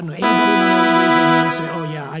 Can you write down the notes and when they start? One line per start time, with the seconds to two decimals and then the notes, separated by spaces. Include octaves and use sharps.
0.22 B3 E4 B4